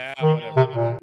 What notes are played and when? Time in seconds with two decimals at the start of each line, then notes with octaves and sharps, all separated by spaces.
0.22 D#3
0.56 C3
0.74 A#2